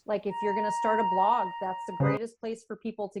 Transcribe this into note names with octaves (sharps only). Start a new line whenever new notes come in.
A#5
C#3 B4 C5 D#6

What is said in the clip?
Like if you're going to start a blog that's the greatest place for people to